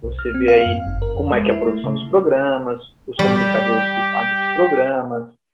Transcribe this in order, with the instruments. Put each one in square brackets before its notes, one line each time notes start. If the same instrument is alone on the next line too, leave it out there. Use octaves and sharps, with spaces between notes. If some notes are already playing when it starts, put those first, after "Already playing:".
[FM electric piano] B1
F6
C4
F5
F#2
G1
A#4
F2
G#3
E4
A3
C#3
[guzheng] G3 D5 [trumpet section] G4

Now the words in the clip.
Você vê aí como é que é a produção dos programas, os comunicadores que fazem esses programas,